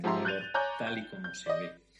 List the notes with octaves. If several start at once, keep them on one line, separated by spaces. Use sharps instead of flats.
G#2 F3 G4 E5 A#5 C6
F#6 G6 A6 D#7 F7
C#5 G#5 A#5 D6 F#6 G6
G6
G6
D5 D#5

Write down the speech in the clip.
el dolor tal y como se ve,